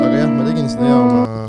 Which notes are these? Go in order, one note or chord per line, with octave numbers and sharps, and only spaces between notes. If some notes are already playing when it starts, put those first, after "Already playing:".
Already playing: A#3 D4 E4
B3